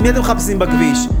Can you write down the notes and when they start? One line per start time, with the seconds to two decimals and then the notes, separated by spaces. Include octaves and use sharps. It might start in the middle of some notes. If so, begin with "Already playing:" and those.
Already playing: B3
0.67 B3